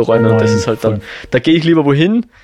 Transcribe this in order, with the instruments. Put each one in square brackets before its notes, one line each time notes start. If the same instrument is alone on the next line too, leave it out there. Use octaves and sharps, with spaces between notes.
[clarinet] A#4